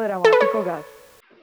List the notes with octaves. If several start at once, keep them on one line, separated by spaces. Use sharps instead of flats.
A4
B4
C#5